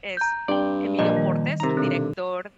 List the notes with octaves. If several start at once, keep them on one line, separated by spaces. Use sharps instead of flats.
A#5 G6
G2 C4 D5 G5
A#1 A#2 D#5
D#3 G3
C3 D#4 A#4 A#5
B2 D3 C4